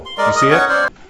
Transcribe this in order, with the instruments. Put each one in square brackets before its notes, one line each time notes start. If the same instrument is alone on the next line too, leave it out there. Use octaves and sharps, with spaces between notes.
[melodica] C6
G#3 A#4 D5
D#5 D#6
C#4 C#5 F#5 C#6
C5 D5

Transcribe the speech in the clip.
Do you see it?